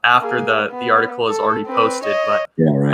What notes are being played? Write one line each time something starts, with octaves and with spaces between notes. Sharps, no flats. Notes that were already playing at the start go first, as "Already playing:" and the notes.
A#3 G#4
B3
A4
C4 B4
C#5 D#5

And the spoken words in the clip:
after the the article is already posted, but Yeah, right.